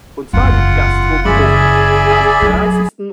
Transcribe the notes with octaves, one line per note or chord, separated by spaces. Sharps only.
F#1 E2 F4 F#5
F#1 E3 G#4 D5 E5 B5
F#3